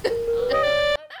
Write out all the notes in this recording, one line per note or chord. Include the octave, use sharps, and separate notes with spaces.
A#4
A#4
B4
C#5 D#5
D5